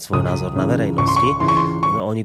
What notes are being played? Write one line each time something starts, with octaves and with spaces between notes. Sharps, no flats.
C#2 D#6
C#3 E3
C#2 C#6
C6
C#6
C#3 E3 C6
C#6
C6
C#6